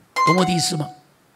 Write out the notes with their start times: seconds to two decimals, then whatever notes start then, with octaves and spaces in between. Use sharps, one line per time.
0.16 C6
0.27 C6
0.38 F#5